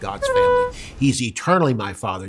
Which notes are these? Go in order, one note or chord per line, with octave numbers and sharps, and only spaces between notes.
C#5
C5
B4